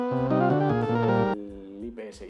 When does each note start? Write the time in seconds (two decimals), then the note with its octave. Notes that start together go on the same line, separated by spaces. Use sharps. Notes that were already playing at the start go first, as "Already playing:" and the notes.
Already playing: B3
0.11 C3
0.30 G3 D#4
0.40 F4
0.50 D3 F#4
0.60 G4
0.69 A#2 G#4
0.83 A4
0.89 A#2
0.95 A#4
1.03 A4
1.08 G3 A#4